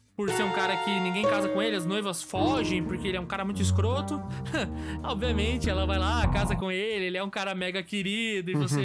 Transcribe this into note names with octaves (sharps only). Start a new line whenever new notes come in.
F#4 A4 F5 A#5
D#4 C#5
G1 E2 G2 D#4 F4
C2 A3 A#3
F#2
G3
C2
D#2
D#2
D#2
F1 B1 F2 E3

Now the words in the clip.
por ser um cara que ninguém casa com ele, as noivas fogem porque ele é um cara muito escroto. Obviamente, ela vai lá, casa com ele, ele é um cara mega querido e você